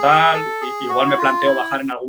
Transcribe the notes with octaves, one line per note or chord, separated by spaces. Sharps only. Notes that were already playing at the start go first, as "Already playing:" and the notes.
Already playing: G#4
A4
G#4
F#4
E4
F4
E4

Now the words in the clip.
tal, igual me planteo bajar en algún